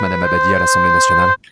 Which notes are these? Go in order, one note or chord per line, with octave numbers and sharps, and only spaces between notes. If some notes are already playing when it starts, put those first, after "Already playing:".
Already playing: B4
C5
C5